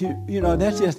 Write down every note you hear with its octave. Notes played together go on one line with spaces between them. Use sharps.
G2 F#5
C#2 E4 D5
G3 G#4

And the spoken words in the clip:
you, you know, that's just